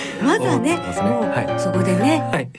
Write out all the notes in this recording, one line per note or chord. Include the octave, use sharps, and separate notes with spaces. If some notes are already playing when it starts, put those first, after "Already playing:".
Already playing: C#3 G#3
F3
F3
C#4 E5
F5
G3 E5
C#3
A#2 G5
A#2
C4